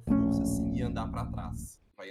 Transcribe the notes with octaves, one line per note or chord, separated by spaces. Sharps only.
D1 A#1 A3 C#4